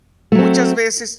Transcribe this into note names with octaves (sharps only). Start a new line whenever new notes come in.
F#3 A3 C4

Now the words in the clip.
muchas veces